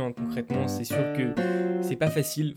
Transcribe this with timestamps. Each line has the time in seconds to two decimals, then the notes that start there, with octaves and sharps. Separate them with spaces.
0.17 D#2
0.50 G2 B3
0.90 D3 D5 D#5
1.37 F#3 C4 F4
2.07 D#5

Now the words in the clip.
Hein, concrètement, c'est sûr que c'est pas facile.